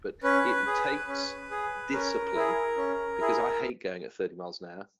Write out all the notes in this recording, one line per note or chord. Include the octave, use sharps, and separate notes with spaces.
C#4 B4
G#4
C#4
G#4
C#4 A#4
E4 G#4
C#4
E4 G#4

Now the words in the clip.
But it takes discipline because I hate going at 30 miles an hour.